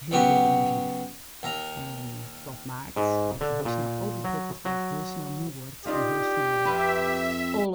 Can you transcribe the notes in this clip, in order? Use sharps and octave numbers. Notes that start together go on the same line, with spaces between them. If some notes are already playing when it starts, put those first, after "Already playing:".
C#3 F#3 B3 F#4 G4
D#2 A#5
G#2
D3
A#2
F#3
F#3
D4 D#4 F4 G4
F2 B4 E5